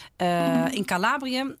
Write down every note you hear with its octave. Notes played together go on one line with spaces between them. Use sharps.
C#4
C4
B3
C4